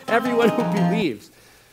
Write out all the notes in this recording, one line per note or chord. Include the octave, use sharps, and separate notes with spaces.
C4
G#3
D#4
F2
F3